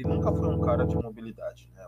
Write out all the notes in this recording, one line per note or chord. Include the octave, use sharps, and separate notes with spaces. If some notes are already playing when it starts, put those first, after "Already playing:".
E2 G#2 D3 E3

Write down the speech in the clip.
Ele nunca foi um cara de mobilidade, né?